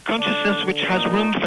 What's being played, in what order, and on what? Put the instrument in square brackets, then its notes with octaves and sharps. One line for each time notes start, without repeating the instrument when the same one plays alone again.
[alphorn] D3 [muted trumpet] D4
[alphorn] A#2 [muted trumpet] D#4